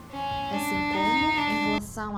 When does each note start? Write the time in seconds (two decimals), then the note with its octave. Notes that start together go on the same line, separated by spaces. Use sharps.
0.12 C#4
0.53 D4
0.96 D#4
1.38 D4